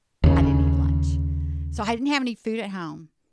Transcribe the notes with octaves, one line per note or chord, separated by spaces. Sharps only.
D#2 C#3